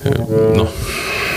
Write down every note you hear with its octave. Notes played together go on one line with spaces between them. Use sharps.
C#3
A#2
A2